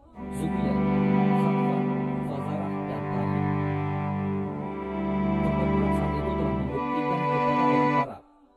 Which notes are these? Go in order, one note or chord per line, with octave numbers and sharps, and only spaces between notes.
D2 D3 G3 B3
G2 D3 G3
D2 D3 G3 E4
D3 B3 D4 B4